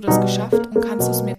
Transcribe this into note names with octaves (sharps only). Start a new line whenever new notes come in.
B2 G3 D#4
A#3
A#3
B2 F#3